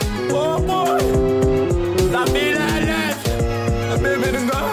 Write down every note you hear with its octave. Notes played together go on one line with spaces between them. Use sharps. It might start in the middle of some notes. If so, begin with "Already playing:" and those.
B2
C3
F3
F#3
F3
C3
B2
A2
A#2
B2
B2